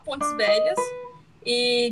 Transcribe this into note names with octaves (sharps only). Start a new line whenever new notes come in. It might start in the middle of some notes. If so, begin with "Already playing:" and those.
D4
D#5
B4